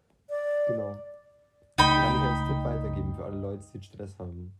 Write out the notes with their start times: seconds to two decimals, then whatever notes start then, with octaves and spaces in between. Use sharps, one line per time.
0.30 D5
1.78 C#2 A3 D#4 G5 B5